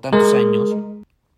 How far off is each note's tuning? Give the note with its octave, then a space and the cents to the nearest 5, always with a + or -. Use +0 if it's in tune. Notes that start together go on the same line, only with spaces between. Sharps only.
G#3 +0 A#4 +0